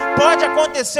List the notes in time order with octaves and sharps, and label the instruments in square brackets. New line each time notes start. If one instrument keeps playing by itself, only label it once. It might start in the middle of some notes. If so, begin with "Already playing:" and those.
Already playing: [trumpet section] C#4 F4 A4